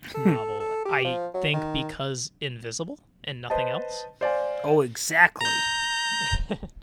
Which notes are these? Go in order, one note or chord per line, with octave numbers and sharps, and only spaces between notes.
A4
A4
G4
F3
F#3
D#3
B4 C5 D#5 A5
C5 D5 F5 G#5
A#5 G6